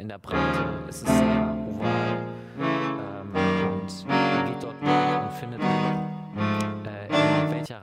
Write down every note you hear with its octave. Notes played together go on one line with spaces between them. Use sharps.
D#2 C#3 F3 G#3
D2 C3 F3 A3 C4
A#2 F3 G#3
C#3 E3 A3
F#2 D#3 G3 A#3
C#3 F#3 A#3 D4
D3 F#3 B3
D#3 G3 B3 D#4 F#4
G#2 F3 A3
D#3 F#3 A3 D4